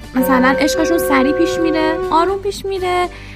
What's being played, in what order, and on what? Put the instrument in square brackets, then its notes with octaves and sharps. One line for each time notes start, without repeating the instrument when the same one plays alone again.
[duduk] F#3 [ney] C5
[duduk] F#4